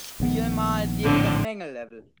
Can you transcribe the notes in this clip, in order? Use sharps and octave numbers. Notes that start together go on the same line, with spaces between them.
A#1 D#3 B3
A2 D3 C4